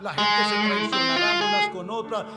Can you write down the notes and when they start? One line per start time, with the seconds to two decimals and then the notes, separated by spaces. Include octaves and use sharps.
0.18 G#3
0.93 C4
1.16 F4
1.41 G#4